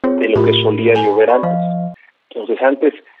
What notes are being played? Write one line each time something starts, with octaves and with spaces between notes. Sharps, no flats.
C4 F4 G#4 C#5
A2 F4 G4 A#4 B5
A4 G#5
D5 B5 C#6
F3 D#5 F5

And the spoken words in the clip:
de lo que solía llover antes. Entonces antes